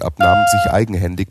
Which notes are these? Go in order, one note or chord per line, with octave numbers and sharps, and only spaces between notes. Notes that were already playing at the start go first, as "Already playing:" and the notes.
F5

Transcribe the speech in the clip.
abnahmen, sich eigenhändig